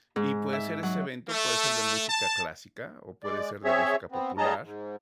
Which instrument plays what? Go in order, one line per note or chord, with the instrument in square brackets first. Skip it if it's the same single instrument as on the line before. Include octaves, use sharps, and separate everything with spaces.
[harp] G#2
E5
F#3
[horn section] A3
A5
[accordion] G#3 D5
C4 G#4 C#5 E5
B3 C4
A2 F#3 G#4 D#5 A5 A#5
G#2